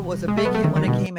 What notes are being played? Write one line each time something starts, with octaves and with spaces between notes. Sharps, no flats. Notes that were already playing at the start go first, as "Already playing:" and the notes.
Already playing: B2 E3
G3
B2 G#3
A3
F#3 B3
A3
D3 D#3
D#3
G3
B2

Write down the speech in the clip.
was a big hit when it came